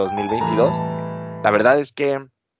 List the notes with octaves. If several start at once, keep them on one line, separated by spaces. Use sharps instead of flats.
G5
G#5
A5
A2 E3 G3 A#5
A5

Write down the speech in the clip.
2022. La verdad es que